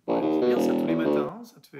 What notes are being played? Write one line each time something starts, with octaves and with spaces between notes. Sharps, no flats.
A#1
D#2
B2
E1
E2
D2